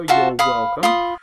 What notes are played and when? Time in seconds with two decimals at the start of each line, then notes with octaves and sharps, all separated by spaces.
0.08 F4 F#4 E5 A5
0.39 F5 B5 D#6
0.83 F4 B5 D#6